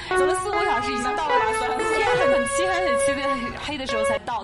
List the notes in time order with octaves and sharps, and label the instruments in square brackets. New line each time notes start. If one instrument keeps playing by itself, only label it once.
[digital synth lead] F#4
G#4
B4
A4
A4
A4
B4
C#5
C#5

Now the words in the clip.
走了四五个小时，已经到了天很很漆黑很漆的黑的时候才到。